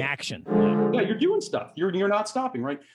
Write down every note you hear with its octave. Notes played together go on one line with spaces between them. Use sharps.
D3 F3 G#3